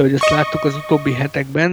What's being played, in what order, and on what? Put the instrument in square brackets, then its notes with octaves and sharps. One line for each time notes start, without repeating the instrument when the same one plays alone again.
[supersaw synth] D#5 C#6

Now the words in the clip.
ahogy ezt láttuk az utóbbi hetekben.